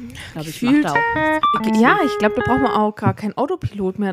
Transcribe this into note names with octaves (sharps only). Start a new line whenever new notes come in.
A#4
D#4
D6
A3
G#4
G#4